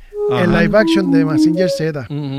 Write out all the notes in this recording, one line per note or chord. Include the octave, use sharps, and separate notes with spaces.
G#4
G#3
E4
C#4
D#4
C#5